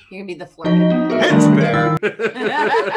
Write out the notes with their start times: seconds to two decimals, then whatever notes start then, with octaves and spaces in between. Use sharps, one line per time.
0.64 F3 D#4 F#4 D#5
0.90 B3 D#4
1.10 F#4 A4 A#4 E5
1.29 D#3 E3 G3 A3 D4 D5
1.61 A#4 F5
1.74 D#3 D#4 E4 E6 A6